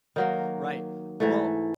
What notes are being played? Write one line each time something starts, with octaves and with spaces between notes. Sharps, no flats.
D#3 F#3 A#3
G#2 E3 A3